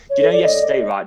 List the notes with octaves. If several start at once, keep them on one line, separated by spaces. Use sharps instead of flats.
C#5
A4
D5
D#5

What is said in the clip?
Do you know yesterday, right?